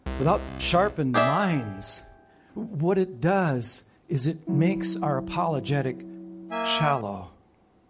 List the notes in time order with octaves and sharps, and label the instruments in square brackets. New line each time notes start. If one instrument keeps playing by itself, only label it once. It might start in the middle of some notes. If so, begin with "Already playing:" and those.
[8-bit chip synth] C2
[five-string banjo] G4 G#4 D5 E5
[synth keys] F#3 E4
[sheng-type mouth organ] A#3 E5 G#5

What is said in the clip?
without sharpened minds, what it does is it makes our apologetic shallow